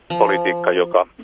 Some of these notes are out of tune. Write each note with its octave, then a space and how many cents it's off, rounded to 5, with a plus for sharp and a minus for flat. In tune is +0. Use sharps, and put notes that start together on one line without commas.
F3 -15